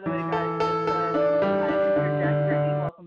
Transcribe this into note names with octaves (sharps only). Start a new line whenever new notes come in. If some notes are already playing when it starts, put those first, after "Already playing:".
E3
A4
A4
A4
D4
G3
D4
D3
D3
D3